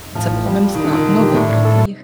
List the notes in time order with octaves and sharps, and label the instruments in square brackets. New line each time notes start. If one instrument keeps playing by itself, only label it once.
[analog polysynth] A2 [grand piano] F3
[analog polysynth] A1
G3
G3
[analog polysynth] A#2 [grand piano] D#3
[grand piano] D3
[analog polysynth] A#2 [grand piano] D#3
[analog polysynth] D3
G4
[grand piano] A2 [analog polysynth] D4
[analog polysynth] A2
A4